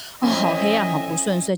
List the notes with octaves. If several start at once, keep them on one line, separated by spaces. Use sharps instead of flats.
F2 A2 C#4 D#5 E5 G#5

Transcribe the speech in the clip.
啊、哦，好黑暗，好不顺遂。